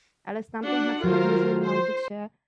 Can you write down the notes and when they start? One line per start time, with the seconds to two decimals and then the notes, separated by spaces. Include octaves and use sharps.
0.65 D4 F#4 F#5
1.03 D#3 F#3 F4 A#4 C5
1.63 C5